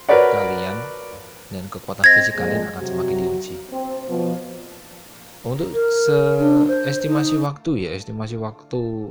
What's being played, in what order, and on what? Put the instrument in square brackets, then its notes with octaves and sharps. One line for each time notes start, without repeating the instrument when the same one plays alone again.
[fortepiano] F#4 A#4 B4 C#5 D5 F#5
[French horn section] C4 D#5 [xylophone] G#6 A#6
[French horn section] F2 A#2 G#3
C3 F#3 F#4
C4
B2 F3
[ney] A#4
D4
C5
D#4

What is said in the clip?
kalian dan kekuatan fisik kalian akan semakin diuji. Untuk estimasi waktu ya, estimasi waktu